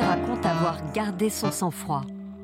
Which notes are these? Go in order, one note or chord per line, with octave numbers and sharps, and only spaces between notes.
F2 D3 F3 A3 C#4 F4
E3
D3